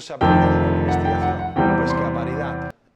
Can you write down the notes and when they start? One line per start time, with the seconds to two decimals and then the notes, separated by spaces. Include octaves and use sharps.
0.21 F1 F2 C3 D#3 G5
0.89 F#5
1.05 G5
1.22 F#5
1.39 F#5
1.56 E2 C3 E3 G3 G5
1.90 C6